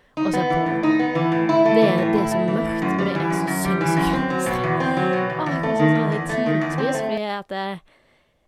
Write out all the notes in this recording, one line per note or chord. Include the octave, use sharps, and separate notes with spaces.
D#4
B3
E3
A2
D#4
B3
E3
A2
E4
A3
E3
A2
E4
A3
E3
A2
F#2
G3
E3
F#2
F#2
G3
E3
F#2
C4
F#3
B2
E2
C4
F#3
B2
E2
E2
A3
D#3
E2
E2
A3
D#3
E2
C4
A3